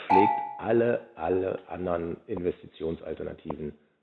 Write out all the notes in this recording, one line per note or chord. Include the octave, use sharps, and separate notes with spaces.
F5 G#5 A5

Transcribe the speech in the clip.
schlägt alle, alle anderen Investitionsalternativen